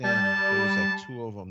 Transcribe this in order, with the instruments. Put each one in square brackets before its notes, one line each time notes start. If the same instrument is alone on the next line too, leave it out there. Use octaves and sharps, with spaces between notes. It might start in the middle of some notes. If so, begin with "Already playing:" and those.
[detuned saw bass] G3 [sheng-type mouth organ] A5